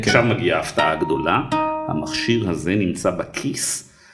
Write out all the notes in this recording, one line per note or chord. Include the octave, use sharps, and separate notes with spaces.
F#5
A#5
D#4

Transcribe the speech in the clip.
ועכשיו מגיעה ההפתעה הגדולה, המכשיר הזה נמצא בכיס